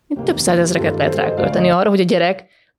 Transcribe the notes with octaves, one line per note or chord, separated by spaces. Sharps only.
F1 D#2 D#3 A#3 G4
F4
G4
G2 D#3 G3 A#3 F4 A4
A4 C5
C5 D#5
D2 D3 A3 D5 F5
C5 D#5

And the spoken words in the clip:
több százezreket lehet rákölteni arra, hogy a gyerek